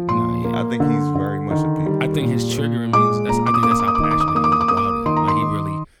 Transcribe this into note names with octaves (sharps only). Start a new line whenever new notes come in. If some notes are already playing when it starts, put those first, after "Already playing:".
Already playing: F3
A#2 C6
A#3
D3
D3
D#3
G3
A#2
A#2
G#3 D6
A#2 A#5
D6
D#6
A#3 D6
D#6
D6
D#6
D6
D#3 D#6
D6
D#6
D6
A#3 D#6
D6
D#6
D6
A#3 D#6
D6
D#3 C6
A#5
C6
D#3